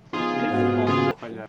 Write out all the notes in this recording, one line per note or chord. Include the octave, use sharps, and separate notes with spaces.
F3 B3 D#4 F4 G#4
G#2 F#3 B3 F#4
C#3 F#3 B3 F4 G#4